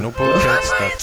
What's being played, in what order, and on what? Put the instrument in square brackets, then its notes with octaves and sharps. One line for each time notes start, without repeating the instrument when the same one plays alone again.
[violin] A4 C5